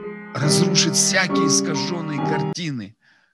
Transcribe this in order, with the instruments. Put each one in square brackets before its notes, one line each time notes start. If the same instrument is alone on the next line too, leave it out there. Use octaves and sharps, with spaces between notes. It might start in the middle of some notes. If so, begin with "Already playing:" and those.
Already playing: [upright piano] F3 G#3
C3 D#3 G3
C#3 G3 C#6
A#5
C3 D#3 G3 G#5
A#5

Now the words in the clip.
разрушит всякие искаженные картины